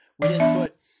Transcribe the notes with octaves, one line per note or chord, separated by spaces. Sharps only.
E3 D5
B3 D4 E5